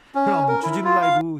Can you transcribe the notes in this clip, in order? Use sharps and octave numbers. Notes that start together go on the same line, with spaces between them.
C#4
A#4
E4
F4
F5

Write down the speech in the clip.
그럼 주진우 라이브